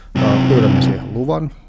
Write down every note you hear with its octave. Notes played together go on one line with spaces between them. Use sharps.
F#2 C3